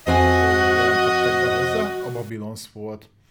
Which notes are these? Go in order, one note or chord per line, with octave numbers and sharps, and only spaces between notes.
F2 C4 F#4 D#5 G#5